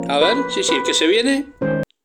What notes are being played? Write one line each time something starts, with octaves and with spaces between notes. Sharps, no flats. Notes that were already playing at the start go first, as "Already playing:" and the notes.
Already playing: F3 A#3 C#4
B4
B4
D#3 G#3 C#4 C5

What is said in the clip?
A ver, sí, sí, ¿el que se viene?